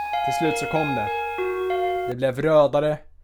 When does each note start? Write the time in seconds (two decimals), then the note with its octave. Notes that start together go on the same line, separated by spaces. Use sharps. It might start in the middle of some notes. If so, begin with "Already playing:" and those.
Already playing: G#5
0.13 F5
0.45 A#4
0.76 G#5
1.07 A#4
1.38 F#4
1.70 F5